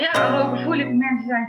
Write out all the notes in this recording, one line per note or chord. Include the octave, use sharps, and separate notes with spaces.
B2 F#3 G#3 C#4 D#5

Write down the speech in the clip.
Ja, hooggevoelige mensen zijn